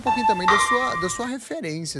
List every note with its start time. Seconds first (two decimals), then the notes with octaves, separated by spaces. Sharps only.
0.07 A5
0.48 C6 D6 A#6